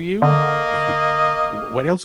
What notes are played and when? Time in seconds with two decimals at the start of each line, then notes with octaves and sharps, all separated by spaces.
0.22 D3 A#3 D#5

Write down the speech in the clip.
you. what else